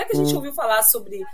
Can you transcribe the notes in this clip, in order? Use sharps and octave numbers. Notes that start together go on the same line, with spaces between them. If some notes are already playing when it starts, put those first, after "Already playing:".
D3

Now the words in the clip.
é que a gente ouviu falar sobre